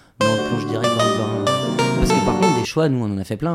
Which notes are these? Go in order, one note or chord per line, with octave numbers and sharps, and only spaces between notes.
D3 C5
A3 D4 F#4
D3
A3 D4 F#4
A#2 D5
G3 D4 D#5
A#2
G3 D4
C3 D5
D#3 F#3 A#3
C3 A#4
D#3 F#3 A#3
G2 A4
F#3 A#3 D4 F#4
A4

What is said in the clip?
mais on le plonge direct dans le bain. euh. Parce que par contre, des choix, nous, on en a fait plein.